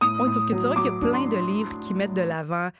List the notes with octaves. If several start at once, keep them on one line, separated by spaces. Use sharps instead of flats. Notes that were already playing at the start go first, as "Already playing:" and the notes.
A2 D#6
A2
F#3
F#3 D6
D4
C6